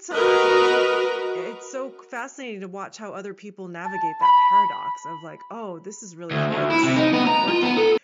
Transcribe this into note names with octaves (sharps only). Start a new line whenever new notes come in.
F#4 A#4 B4 D#5
A5
B5
D2
D2
E4
C3
D#4
B3
A#5
F4
B3
A4